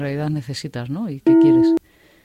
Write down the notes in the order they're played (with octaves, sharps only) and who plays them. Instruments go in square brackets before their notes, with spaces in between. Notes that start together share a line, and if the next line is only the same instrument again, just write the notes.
[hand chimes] E4